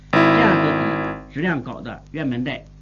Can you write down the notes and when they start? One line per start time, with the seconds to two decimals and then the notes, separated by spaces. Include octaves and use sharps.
0.13 G#1 E4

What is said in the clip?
价格低、质量高的原版带，